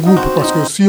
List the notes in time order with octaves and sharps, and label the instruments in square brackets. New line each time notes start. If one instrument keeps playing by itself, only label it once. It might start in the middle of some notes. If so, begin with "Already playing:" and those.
[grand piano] D#4
[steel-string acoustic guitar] C4 [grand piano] F#4
[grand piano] D#4